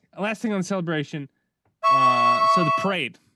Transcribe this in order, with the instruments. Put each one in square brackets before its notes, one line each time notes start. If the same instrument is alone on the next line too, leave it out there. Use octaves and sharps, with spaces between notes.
[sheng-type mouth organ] E5 [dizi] C#6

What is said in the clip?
Last thing on celebration. Uh. So the parade,